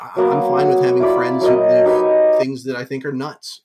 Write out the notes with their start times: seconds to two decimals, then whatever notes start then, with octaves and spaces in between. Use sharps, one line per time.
0.16 F#3 A#3 B3
0.57 F#5
1.00 E4 F4 D5 B5
1.41 F#3 A#4 D#5
1.85 D#4 G4 B4 C#5